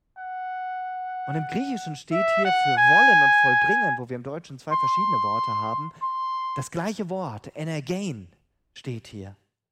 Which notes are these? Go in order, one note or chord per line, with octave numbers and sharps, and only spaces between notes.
F#5
E5
F#5
G#5
C6
C6